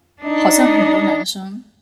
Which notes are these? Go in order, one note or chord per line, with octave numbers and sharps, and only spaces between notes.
D4 D#4